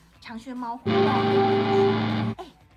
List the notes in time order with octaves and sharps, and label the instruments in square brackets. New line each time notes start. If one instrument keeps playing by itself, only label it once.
[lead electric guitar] A2 G3 [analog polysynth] G4